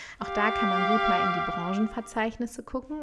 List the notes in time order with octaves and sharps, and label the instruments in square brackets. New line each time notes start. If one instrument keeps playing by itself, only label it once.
[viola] G4 F5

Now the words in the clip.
Auch da kann man gut mal in die Branchenverzeichnisse gucken.